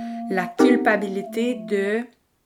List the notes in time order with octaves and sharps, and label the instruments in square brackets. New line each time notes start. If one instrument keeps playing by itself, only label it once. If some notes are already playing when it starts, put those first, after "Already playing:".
Already playing: [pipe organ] A#3
[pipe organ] B3 [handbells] C4 D#4 G4 A#4
[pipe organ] A#3
A3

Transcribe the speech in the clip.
la culpabilité de